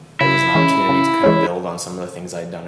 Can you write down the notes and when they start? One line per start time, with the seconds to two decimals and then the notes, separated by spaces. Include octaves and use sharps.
0.21 C#3 E4
0.55 E3 G#3 C#4
0.89 C#3
1.23 E3 G#3 C#4